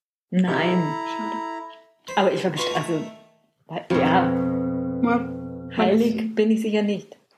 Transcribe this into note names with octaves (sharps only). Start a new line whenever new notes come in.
B2 F3 E4 G4 A#5
A4
C5 B5
D#4 F4 F#4 B4 F#5 C#6
D#3 A3
F2 B2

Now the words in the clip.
Nein. Schade. Aber ich war bestimmt, also, ja, Ja. heilig bin ich sicher nicht.